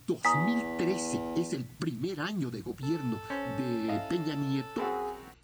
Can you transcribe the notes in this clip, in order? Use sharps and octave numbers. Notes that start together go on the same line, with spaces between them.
E2 G#5 A#5 D#6 B6
A4
C#4 C5
E4 D#5 F5
F#2 C4 F#4 G#4